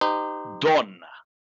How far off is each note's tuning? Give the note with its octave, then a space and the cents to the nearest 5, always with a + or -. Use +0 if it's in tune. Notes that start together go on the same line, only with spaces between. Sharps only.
D#4 -20 G4 +0 C5 -35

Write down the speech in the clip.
donna,